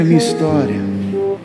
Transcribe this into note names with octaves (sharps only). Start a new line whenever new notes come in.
A#3
G#4
G2
G3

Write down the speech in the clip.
a minha história,